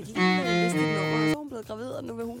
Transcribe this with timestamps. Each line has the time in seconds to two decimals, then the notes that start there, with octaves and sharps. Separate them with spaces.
0.16 F#3 F#4
0.46 F3 F4
0.76 D#3 D#4